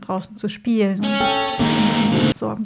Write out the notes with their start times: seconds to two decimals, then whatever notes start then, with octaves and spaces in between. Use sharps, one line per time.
1.03 C#4
1.20 A4 G5
1.59 F#2 D#3 G#3 A#3
2.12 G#2 B2 D3 A3 A#3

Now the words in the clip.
draußen zu spielen und sich nicht unbedingt Sorgen